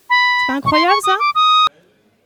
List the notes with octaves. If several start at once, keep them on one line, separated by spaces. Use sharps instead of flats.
B5
C#6
C6
C#6
D#6
D6
D#6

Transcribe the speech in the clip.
C'est pas incroyable ça?